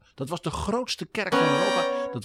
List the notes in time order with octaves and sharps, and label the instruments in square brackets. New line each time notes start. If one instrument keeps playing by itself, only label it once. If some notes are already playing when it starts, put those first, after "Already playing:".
[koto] B3 C#4 [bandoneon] C#5 [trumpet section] D5 G5 A#5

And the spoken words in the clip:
dat was de grootste kerk van Europa. Dat